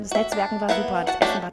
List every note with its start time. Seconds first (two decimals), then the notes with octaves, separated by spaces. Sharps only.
0.11 F#4 E5
0.32 D4
0.69 A#3 B3 E5 F#5
1.07 F#4 F#5 A5
1.22 A3 C#4 D4 F#4 G4